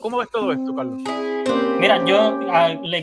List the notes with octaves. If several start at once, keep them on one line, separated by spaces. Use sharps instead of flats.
C4
E4 G#4
A#3 C4 C#4 G4 B4 C5
C#4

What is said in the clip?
¿Cómo ves todo esto, Carlos? Mira, yo le